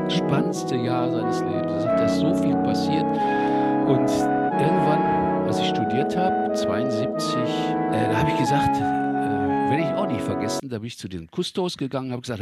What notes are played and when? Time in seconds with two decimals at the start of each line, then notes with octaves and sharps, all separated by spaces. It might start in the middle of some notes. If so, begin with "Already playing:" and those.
Already playing: D#3 F#3 B3 E4
0.20 G#4
0.53 G#2 E3 B3 F#4
0.86 E4
1.20 F#4
1.52 D#5
1.86 F#2 D#3 A3 C#4 E5
2.18 E5
2.51 F#5
2.84 G#5
3.17 C#3 G#3 B3 D#4 G#5
3.51 G#5
3.84 E5
4.17 F#5
4.49 D#3 F#3 A3 C#4 E4 G#5
5.49 F#5
5.82 A2 G#3 B3
6.15 F#5
6.48 D#5
7.13 E2 D#3 A3 E4 D#5
7.47 F#5
8.13 A5
8.46 C#3 G#3 C#4 G#5
8.79 F#5
9.13 F#5
9.45 G#5
9.78 F#2 C#3 F#3 B3 E4 E5